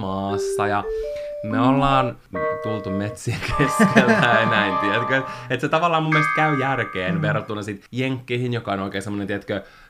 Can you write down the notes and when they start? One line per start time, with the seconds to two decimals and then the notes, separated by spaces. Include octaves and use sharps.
0.05 D5
0.29 G4
0.83 A4
1.03 D5
1.51 C4
1.77 G5
1.91 D5
2.35 A#4 D#5 C#6 G6 B6
3.50 G#4 D5 D#5 A5 C6 D6
6.12 D6 D#6 G6 G#6 C7 C#7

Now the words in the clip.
maassa ja me ollaan tultu metsien keskeltä ja näin, tiedätkö? Että se tavallaan mun mielestä käy järkeen mm. verrattuna sit Jenkkeihin, joka on oikein semmoinen, tiedätkö,